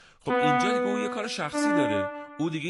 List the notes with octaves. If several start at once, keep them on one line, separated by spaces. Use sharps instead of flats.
B3
D4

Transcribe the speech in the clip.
خب اینجا دیگه او یه کار شخصی داره. او دیگه